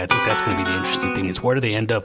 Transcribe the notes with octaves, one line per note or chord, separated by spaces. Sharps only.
C4 G4 B4
F#3 F#4 A4
A3
F#3 F#4
C4
B3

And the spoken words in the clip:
I think that's going to be the interesting thing. Is where do they end up?